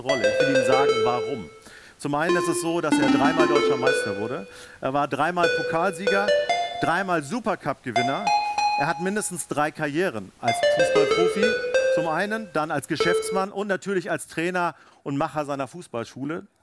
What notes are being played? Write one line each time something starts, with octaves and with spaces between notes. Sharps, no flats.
E5
C5
B4
C5
A4
A4
F4
D4
D4
C4
C4
F4
A4
B4
B4
B4
D5
F5
F5
G#5
G#5
F5
D5
C5
G#4
A4
B4
C5
A4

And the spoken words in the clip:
Rolle. Ich will Ihnen sagen, warum. Zum einen ist es so, dass er dreimal deutscher Meister wurde. Er war dreimal Pokalsieger, dreimal Supercup-Gewinner. Er hat mindestens drei Karrieren als Fußballprofi. Zum einen, dann als Geschäftsmann und natürlich als Trainer und Macher seiner Fußballschule.